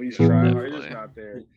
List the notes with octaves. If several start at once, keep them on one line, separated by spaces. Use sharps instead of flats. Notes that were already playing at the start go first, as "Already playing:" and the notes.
A2 E3 B3 E4 G#4
F#4